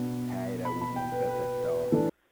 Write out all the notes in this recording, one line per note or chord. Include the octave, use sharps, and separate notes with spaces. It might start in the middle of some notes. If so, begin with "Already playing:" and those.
Already playing: B2 B3 D4
B5
B5
G5
B4
B4
B4
E3 A3 D4 A4